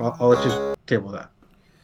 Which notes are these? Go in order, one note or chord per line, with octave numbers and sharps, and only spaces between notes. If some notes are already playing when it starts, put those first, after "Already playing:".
Already playing: E3
C#2 C#3 G#3
F#5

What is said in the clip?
I'll, I'll let you table that.